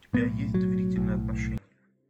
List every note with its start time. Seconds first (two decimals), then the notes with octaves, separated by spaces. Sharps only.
0.13 B1 A2 B3
0.54 F#3
0.96 B1 A2